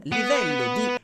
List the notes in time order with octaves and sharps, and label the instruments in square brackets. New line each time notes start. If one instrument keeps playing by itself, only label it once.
[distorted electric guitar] B3